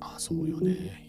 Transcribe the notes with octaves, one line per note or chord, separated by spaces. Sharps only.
E3
D#3
F#3